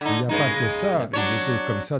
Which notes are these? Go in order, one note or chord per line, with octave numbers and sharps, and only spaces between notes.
D3 D#4
C#3 G#3 D#4
F#3 D4 C#5